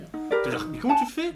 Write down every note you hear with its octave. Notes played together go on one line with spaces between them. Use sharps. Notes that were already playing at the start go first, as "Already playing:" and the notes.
D#4 F#5
G4 A#4 B4 D5
D#4
F#5 G#5 A5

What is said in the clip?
hein. Mais comment tu fais?